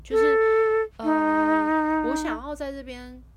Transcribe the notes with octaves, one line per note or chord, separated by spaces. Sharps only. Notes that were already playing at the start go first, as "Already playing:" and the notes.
A4
D#4